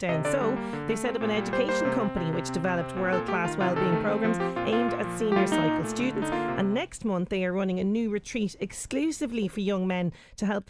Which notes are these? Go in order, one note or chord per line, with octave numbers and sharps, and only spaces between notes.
C3 D#5
D3 D5
G3
A#3
D3
A3
C4
A#2
G3
G3 C5
A#3 C5
C3
C4
C3
C3
C4
C3
C4
A#2
A#2 A4
A3 G4
D#3 F4
C3 F4
D#3 A4
A3
C4
F3
C4 G4
A#2 F4
A#2 F4
A#2
F3
A3
G4
G3 F4
A#3 D#4
A#2
A3
D3
D3
D#4
A#3 F4
C3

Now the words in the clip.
down. So they set up an education company which developed world class wellbeing programs aimed at senior cycle students. And next month they are running a new retreat exclusively for young men to help